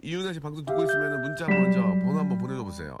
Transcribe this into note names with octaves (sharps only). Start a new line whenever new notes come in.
G4 E5 F5
E5 G6
F#3 G3 B6 E7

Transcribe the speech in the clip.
이윤아 씨 방송 듣고 있으면 문자 한번 저 번호 한번 보내줘 보세요.